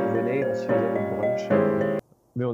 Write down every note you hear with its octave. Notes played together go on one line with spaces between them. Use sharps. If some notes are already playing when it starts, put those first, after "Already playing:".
Already playing: A#2 G3 A#3 C#4
C#5
C5
A#2 G3 A#3 C#4 C#5
D#5
D#5
D#3 G#3 C4 E4 G4 C#5
C#5